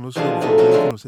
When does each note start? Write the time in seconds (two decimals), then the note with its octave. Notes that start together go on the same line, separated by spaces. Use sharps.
0.15 E2 B2 F3 D4 G#4 F5
0.41 C3 F3 A3 D#4 E5
0.58 F3 F#3 C#4 D#4 F#4
0.71 F2 D3 G#3 F4 E5 A#5